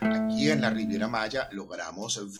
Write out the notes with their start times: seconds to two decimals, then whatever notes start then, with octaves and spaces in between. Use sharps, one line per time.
0.02 A2 A3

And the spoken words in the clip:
aquí en la Riviera Maya, logramos